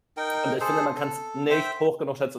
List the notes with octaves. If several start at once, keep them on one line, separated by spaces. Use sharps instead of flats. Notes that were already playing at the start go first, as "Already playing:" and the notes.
D#4 A#4 G5
G#4 A4 C5
A4
C5 E5 G5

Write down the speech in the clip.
und ich finde, man kann es nicht hoch genug schätzen.